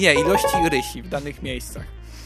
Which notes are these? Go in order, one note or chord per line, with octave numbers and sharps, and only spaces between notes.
B4
C#5
A5
C#5
G#5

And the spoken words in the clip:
nie, ilości rysi w danych miejscach.